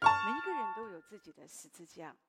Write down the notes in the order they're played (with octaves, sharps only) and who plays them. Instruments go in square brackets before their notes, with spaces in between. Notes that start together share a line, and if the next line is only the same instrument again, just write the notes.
[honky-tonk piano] A5 C#6 F6